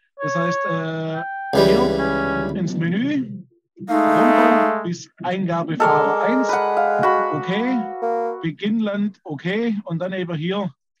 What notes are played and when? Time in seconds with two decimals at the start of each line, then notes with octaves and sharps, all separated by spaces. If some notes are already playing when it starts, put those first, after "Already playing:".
0.20 C#5
1.14 G5
1.54 C#2 E3 G3
1.98 C#4
3.89 G#3 A3 D#4 F5
5.80 G#3 A4 A#4 D5
6.49 B4 F#5
6.77 F5
7.03 F#4 B5
8.02 A#3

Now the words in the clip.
Das heißt, äh, hier ins Menü, runter bis Eingabe Fahrer 1 okay, Beginnland, okay, und dann eben hier